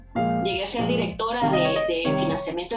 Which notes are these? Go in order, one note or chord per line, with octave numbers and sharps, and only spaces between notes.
A#2 F3 G#3 F5
A#2 F3 G#3
C3 D#3 G3 F5
D#5
C#5
D#5
C3 D#3 G3 C#5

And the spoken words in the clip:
Llegué a ser directora de, financiamiento